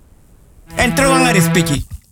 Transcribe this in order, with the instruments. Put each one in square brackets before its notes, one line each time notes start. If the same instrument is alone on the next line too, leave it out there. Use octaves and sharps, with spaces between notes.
[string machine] E3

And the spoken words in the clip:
En troa nga respecti.